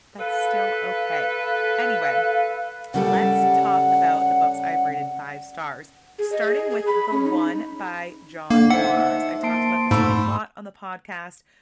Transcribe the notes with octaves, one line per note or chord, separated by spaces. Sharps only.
A4 B4 F5
F5
C#3 G3 A4 F#5
G#4
D#5
G#4
G#4
B5
C#4
D#4
D3 A#3
D#4 C5 E5 F#5
A#3 A5 C6 D7
G#2 A3 B5 C#6 E6